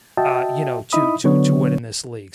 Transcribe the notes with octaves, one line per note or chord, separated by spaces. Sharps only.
F#4 D#5 E5 G5 A5
D#4 E4 D#5 E5 B5 D#6
D3 F#3 B3 D4 C#5